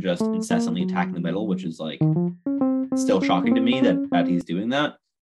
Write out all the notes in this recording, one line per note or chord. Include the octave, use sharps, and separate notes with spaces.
A3
A#3
F#3
D#3
F3
C#4
C4
C4
C#4
A#3
C4
C4
C#4
C4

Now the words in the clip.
just incessantly attacking the middle, which is like still shocking to me that that he's doing that.